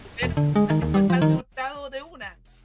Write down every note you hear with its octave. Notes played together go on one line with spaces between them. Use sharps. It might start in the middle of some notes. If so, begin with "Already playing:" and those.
E1
D3
G#3
D#3
D#2
G3
F3
D#3